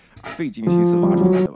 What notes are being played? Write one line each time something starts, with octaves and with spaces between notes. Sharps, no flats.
F3
G3
G3
F#3